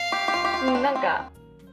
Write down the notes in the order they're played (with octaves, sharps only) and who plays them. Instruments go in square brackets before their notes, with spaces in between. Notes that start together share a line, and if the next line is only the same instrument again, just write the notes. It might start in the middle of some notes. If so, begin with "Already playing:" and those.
Already playing: [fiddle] F5
[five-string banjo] G4
G4
F4
G4
F4
C4
D4
C4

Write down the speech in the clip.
うんなんか、